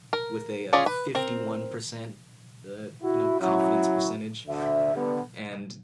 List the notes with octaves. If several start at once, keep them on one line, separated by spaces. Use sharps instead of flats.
A#4
C#4 F4 G#4 D5
B4
C4 A#4
E4 F#4
F#3 C#4 E4
D2 D3 E5
D3 G3 B3